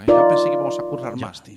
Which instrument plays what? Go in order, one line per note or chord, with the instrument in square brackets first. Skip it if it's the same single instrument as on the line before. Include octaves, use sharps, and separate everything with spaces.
[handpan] D#4 F4 A#4 D5